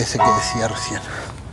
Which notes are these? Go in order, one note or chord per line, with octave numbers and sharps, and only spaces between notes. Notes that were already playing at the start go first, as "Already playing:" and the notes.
E5 F#5 A#5 B5 C#6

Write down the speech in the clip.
ese que decía recién.